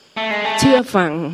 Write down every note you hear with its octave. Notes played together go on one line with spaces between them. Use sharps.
A3
G#3
A3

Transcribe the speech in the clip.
เชื่อฟัง